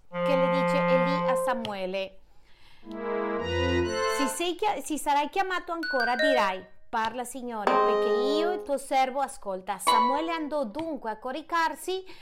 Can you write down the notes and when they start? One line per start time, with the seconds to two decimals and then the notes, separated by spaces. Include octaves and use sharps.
0.13 F3
1.00 C5
2.85 G#3 A#3 E4
3.38 F2 F3 B4 A#5
3.84 A3 A4 C5 F#6
5.83 F#6
6.00 G6
6.19 D#5
7.67 G#3 C4 D#5
9.87 B4 B5 C#6